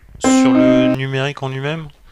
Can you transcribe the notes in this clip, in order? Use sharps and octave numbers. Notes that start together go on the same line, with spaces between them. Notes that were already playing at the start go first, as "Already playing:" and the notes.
C4
D#4